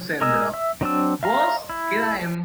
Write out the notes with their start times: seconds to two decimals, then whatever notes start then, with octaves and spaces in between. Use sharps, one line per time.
0.21 G#3 A#4 D#5 G#5 E6
0.54 E5
0.81 D#3 F#3 C4 D4 E6
1.23 E5 F5 A#5
1.70 E4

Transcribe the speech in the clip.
centro. Vos, queda en